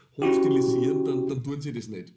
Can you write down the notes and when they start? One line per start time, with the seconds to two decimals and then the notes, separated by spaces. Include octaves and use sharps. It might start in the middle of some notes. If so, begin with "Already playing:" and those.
0.22 C#4 E4 F#4 G4